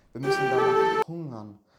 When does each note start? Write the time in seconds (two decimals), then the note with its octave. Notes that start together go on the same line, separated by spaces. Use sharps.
0.25 G4
0.58 A4